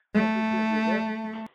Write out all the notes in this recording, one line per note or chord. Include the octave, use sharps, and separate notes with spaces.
A3